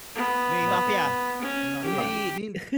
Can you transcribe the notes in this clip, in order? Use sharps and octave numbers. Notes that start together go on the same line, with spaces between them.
B3
C#4
G4